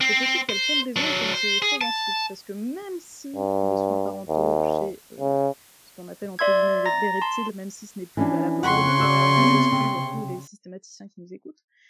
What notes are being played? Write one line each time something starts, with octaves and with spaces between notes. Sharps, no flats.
C4
C5
F#3 D4
C5
G#4
A5
G2
D#2
C#3
D5 E5 C6 E6 G#6
A#5 A6 A#6
A5 C6
E3 C#4 D4
F2 C#3 F#5 C6 C#6 F#6
F#4 C#5 D5 E6 F#6
B3 C4
C3